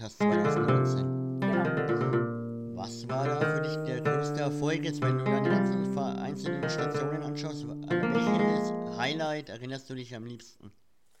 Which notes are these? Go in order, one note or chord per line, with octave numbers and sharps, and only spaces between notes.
G#3
F3
D3
A#2
C3
G3
F3
D#3
D3
A#2
C3
A#2
C3
D3
D#3
D3
C3
G#3
F3
G3
F3
D#3
D3
D3
F3
A#3
A#3
G#3
G#3